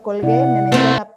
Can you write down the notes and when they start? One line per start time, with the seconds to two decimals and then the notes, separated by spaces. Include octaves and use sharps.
0.22 C3 E4 D5 F#5
0.72 C3 A3 C4 C5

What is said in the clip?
colgué, me metí a la